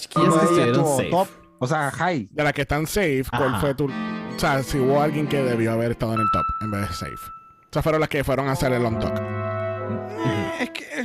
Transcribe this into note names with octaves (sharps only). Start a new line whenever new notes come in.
F3 E4
F3 A3 D#4 G4
B4 C#6
C#3 E3 F3 G3 A3
F3 G3 A3 C4 E4 F4
E6
F3
G#2 A3 F#4 C5 E5
G#3 B3
E4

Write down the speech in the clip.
chiquillas que estuvieron safe. top. O sea, high. De las que están safe, ¿cuál fue tu. O sea, si hubo alguien que debió haber estado en el top en vez de safe. O sea, fueron las que fueron a hacer el on talk. Es que...